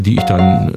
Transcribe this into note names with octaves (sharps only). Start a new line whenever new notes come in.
F#3 F5
F#3 F5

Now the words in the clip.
die ich dann